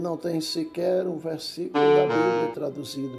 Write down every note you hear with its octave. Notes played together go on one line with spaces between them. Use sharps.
D3
A#2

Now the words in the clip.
não têm sequer um versículo da Bíblia traduzido